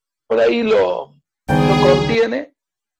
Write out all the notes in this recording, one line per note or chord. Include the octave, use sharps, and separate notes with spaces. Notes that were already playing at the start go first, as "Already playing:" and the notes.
G#1 C#2 G2 B3 G#4 G5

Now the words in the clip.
por ahí lo, lo contiene,